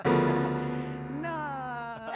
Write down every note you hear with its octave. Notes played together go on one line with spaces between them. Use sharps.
D2 C#3 F3 A3 B3 A#4